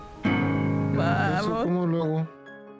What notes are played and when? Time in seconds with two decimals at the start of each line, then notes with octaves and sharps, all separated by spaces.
0.25 G#2 B2 D#3 F#3 C#4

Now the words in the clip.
Vamos. ¿Cómo lo hago?